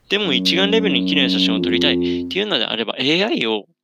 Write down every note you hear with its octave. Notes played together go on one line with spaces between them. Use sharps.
F#2
F2